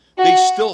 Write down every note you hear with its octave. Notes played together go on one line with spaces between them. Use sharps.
F#4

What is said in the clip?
They still